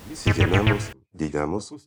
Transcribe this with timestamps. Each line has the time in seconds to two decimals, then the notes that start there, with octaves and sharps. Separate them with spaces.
0.27 G#2
0.40 G2
0.53 G#2
0.67 A2